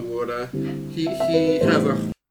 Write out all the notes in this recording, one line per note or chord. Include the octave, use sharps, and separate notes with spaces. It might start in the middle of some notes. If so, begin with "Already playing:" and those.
Already playing: F#3
D3 G3 C4 E4
E5
E5
B4
B4
A2 E3 G3 B3 D#4 C5